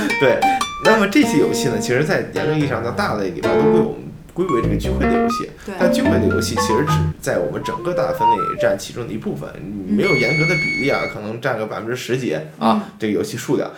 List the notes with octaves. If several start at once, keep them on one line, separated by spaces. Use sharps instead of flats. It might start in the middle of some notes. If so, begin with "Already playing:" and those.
A#4
G5
D6
A4
A#3
D#3
G2
F#2 A3 F4
C#6
A1
C2
A#3
A#3
D#6
G#3 A#3 C4 C5 D5
F#2 F#3 A3 E5 A6
F6
G#3 B4 A5 C#6 A6
B5
F2 D#3 D#6
C5
D4
B5
F4
C5
C5
A#5
E6
D5
C#7